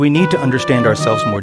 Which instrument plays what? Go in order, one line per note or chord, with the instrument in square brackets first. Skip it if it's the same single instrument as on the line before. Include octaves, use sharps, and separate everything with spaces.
[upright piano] D#3 [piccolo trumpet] B4
[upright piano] F3
[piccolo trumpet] D5
[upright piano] D#3
D3
D#3
[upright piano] F#3 [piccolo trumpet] D#5